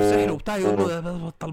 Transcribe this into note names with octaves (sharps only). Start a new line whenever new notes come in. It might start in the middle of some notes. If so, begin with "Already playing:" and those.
Already playing: G#2
G#2
G2